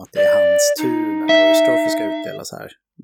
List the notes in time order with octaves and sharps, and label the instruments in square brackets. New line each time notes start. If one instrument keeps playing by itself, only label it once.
[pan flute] D5
D#4
[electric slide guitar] E5